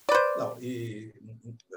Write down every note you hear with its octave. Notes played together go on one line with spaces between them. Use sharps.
B4 C5 D5